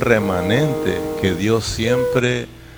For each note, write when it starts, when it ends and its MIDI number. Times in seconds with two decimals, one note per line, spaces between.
0.19 1.50 41
0.19 1.50 44
0.19 1.50 51
1.86 2.17 71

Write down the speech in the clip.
remanente que Dios siempre